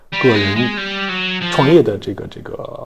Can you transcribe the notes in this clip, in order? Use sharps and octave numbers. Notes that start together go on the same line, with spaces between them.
G3
G#3
G#3
G3
F#3
F3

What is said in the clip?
个人创业的这个这个